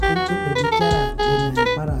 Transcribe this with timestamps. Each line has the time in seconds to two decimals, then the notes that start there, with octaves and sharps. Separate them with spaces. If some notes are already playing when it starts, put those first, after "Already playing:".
0.02 G4
0.15 F#4
0.28 G4
0.55 B4
0.63 A#4
0.71 A4
0.80 G#4
1.19 G#4
1.57 A#4
1.65 B4